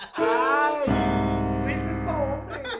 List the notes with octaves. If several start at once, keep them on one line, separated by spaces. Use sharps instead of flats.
E4 A4 A#4
C2 G#2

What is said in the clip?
¡Ay! Güey, esto es pa' hombre.